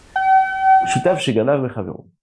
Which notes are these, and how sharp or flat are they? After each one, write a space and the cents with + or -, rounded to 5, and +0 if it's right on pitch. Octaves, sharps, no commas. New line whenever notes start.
G5 -45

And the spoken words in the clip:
Shutav sheganav vechavero.